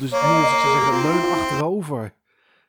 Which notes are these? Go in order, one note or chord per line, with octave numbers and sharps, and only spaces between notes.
A#3 C#5
D5
D#5
D#5
C#5
G#4
G4
C4 F4
D#4
E4
F4
E4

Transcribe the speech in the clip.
Dus Niels, ik zou zeggen, leun achterover.